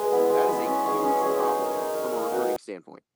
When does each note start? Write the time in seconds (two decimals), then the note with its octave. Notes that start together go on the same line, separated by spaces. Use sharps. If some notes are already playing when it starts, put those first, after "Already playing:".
Already playing: G#3 G#4 B4 E5
0.12 B3 E4
0.30 G#3
0.48 B3 E4
0.66 C#4
0.85 G#4 C#5 E5
1.03 C#4
1.21 G#4 C#5 E5
1.39 D#4
1.58 A#4 E5
1.77 D#4
1.94 A#4 E5
2.12 A#3
2.31 D#4 F#4 B4